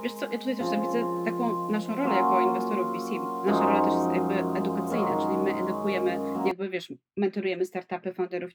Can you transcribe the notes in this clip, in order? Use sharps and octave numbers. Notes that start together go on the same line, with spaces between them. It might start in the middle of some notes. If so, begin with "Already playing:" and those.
Already playing: G#3 C4 A#4
C#3 F3 C4 F4
F#3 A#3 C#4 F4
F#2 F3 G#3 D#4
F#2 D#3 G#3 C#4
F#3 A#3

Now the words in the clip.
Wiesz co, ja tutaj też widzę taką naszą rolę jako inwestorów VC. Nasza rola też jest jakby edukacyjna, czyli my edukujemy, jakby wiesz, mentorujemy startupy, founderów i